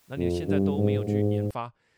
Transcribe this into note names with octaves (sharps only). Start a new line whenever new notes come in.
F2
G2
G#2
G#2